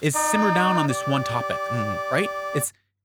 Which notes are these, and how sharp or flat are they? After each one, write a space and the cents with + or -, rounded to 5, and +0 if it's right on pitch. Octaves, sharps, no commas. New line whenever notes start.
D#4 -5 D5 +40
G4 +0 D5 -15